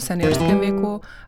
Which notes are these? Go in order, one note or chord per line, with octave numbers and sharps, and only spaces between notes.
D#3
C3
E3
G3